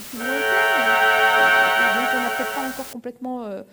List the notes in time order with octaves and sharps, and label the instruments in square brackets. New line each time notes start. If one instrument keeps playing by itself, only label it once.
[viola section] A4 C#5 E5 F#5 G5 A#5